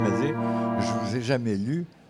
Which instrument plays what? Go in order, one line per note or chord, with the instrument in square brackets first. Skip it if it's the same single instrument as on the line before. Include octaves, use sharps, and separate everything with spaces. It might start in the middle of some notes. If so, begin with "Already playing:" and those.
Already playing: [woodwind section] A#2 G3 A#3 E4 [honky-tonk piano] A#4
[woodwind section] A#2 G3 A#3 E4